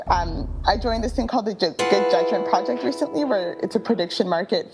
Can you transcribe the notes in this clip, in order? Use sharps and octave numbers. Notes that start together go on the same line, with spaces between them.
E1 C#2
E4 F4 G#4 B4 F#5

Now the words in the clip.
um, I joined this thing called the Good Judgment Project recently, where it's a prediction market